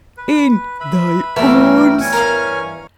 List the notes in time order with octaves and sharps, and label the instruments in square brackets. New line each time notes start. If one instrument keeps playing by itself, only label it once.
[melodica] B4
B4 E5 B5
[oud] G2 E3 B3 [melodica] G3 A#4 G5 [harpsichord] A3
[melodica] C#4 G#5 C#6
[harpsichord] A#4 F5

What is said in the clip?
en daai ons